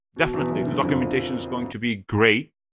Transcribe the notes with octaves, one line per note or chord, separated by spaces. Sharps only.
B2
E2
F#1
D3
F2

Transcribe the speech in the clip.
definitely. The documentation is going to be great